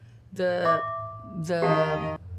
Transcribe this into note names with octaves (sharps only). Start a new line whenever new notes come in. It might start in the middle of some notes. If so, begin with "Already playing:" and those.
E5 D6
D#3 G4 D#5 F5 A5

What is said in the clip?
the the